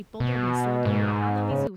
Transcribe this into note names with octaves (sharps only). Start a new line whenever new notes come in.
B2
G#2
C#3